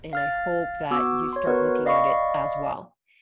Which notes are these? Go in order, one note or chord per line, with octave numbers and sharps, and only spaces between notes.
F5 F6 A6
B3 F#4 D6 E6
C#5 C6
B3 F#4 A#4 B4
D5 D#5 F5 B5 C#6